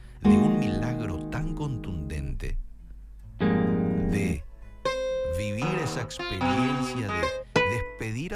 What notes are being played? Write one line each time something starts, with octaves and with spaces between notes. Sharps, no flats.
D#3 G#3 A#3 D#4 F#4
F2 G#2 G3 G#3 A#3
C5
D#2
F4
B2
G#3
C5
B4